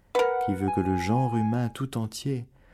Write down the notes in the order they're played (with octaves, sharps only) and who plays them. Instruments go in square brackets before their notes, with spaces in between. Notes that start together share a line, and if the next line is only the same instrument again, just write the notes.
[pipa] A#4 B4 [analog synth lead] F#5
[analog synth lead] G#5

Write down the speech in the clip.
qui veut que le genre humain tout entier